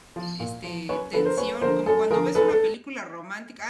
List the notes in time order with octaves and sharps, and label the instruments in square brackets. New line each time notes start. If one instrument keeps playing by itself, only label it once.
[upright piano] F3
A#2
F3
F#2 B4 C#5
D3 F3 A4 B4
A#4 C5
F#2 B4 C#5
D3 F3 A#4 C5
F#2 A4
D3 F3 G#4 A#4
F#2 A4 B4
A4